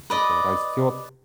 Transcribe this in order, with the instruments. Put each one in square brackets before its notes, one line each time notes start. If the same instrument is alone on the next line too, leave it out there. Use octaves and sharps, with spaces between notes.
[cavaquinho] B4 D5 D#5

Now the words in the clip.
типа растет